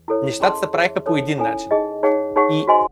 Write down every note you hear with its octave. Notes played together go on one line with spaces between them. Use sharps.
E4 A4 C#5
C#4 G#4 D#5 A5 C6
G#4 C#5 E5
D#4 A4 C#5
C#4 E4 A4 C#5 G#5
D#4 G#4 D#5
D#4 G#4 C#5 F#5
D#4 G#4 C#5 F#5 C#6
F#4 C5 D#5 G#5 C6